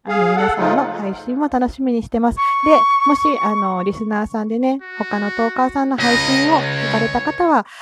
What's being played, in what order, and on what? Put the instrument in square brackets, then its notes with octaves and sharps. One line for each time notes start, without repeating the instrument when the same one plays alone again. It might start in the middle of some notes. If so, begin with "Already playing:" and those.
[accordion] G#4 F5
A4 F#5
C#3 F3 G#3 A3 D#4 F4
[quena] C#6
[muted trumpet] F#4
[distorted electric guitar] C#2 [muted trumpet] D#5
[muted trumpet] C#5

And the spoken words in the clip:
あの、皆さんの配信も楽しみにしてます。で、もし、あの、リスナーさんでね、他のトーカーさんの配信を聞かれた方は、